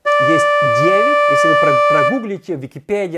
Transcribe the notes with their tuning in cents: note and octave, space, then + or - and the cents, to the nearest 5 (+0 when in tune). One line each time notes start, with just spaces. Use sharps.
D5 -5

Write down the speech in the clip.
есть 9, если вы прогуглите в Википедии,